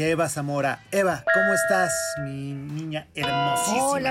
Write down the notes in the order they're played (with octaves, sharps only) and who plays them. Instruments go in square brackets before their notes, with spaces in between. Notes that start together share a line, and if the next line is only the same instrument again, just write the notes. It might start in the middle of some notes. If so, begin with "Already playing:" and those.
[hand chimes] E5 F6 G#6 A#6
[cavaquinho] B4 [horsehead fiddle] F5